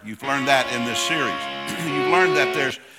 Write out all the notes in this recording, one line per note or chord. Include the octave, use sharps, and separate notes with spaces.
C#2 C#4 F4
A2 F#4 B4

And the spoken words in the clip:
You've learned that in this series. You've learned that there's